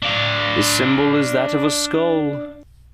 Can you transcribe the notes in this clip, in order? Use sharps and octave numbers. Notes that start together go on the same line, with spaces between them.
D4 F5